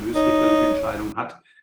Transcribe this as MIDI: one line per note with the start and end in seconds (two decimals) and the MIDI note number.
0.15 0.77 63
0.15 0.89 73